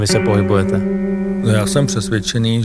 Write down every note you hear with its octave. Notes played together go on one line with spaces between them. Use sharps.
F#3 G3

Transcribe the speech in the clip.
vy se pohybujete? No já jsem přesvědčený,